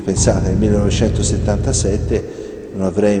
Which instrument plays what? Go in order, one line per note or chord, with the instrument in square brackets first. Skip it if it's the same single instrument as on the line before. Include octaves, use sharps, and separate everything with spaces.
[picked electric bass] E1 A1